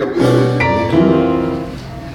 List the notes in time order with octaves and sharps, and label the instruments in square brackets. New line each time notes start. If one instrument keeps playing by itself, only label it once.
[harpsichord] B2 G3 F#5 [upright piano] C#4
[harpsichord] F2 [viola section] A#4 D5 [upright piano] A#5 B6 D7
[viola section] D#3 C4 F4 [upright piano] E3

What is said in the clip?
go, new,